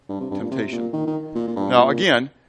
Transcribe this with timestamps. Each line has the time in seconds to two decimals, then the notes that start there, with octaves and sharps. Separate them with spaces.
0.09 G2
0.20 C3
0.31 G2
0.41 A#2
0.51 C3
0.72 A#2
0.93 D#3
1.07 D#3
1.35 A#2
1.47 A#2
1.56 G2
1.77 A#2